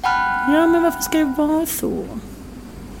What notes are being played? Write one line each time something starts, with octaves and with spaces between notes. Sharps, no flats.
F#5 G5 A5 B5 F6 F#6